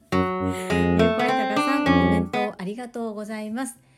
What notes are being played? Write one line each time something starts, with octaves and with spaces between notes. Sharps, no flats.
F#2 F#3
F#2
F2 G#3
A3
B3
C4
D4
F2 C#4
B3